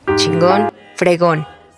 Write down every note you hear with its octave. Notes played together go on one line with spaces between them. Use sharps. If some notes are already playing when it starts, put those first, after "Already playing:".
G#2 G4
F4 G#4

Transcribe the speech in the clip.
Chingón, fregón.